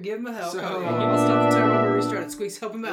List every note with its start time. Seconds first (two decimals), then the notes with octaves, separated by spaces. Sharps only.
0.86 A#2 B3 D4 E5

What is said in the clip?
give him a help. So- Okay, Give I'll stop the timer. I'm gonna restart it. Squeaks, help him out.